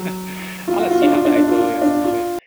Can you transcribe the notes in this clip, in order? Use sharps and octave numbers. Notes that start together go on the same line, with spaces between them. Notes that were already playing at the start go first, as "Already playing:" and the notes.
Already playing: F#3
F4
F#4
F4
D4
F4
D4
D4
F4
F4
D4
F4